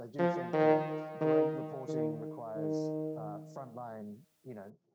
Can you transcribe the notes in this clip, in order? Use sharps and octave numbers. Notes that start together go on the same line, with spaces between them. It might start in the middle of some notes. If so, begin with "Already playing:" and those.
F3
D#3
D#3
D#3
D#3